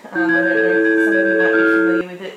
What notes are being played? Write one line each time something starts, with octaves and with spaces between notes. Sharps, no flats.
E4 G6
G#6
C#5
G6
A4 G#6
G6
E4
G#6
E4 G6
C#5 G#6
G6
A4
G#6
E4 F6 G6
E4